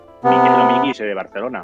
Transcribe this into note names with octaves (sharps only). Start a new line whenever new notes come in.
C3 B3